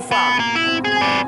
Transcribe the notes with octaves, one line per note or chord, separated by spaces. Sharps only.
B3
A#3
E4
G#4
B4 D5